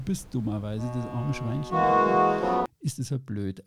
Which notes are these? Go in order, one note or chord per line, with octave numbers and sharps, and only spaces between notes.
B2
E3 G#3 A#3 F#4
C#3 F3 F#3 A3 B3